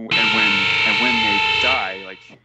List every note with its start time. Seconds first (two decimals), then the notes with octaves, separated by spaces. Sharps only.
0.13 A4 A#4